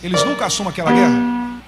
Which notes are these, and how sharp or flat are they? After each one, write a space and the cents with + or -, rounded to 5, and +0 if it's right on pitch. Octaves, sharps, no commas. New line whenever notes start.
A#4 +0 D5 -25
B3 -35 G4 +0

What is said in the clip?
Eles nunca assumam aquela guerra.